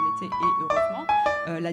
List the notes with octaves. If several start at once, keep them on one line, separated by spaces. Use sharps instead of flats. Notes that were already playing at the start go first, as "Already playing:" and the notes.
Already playing: A2 C#6
B5
C#6
D5
E5
G#5
D5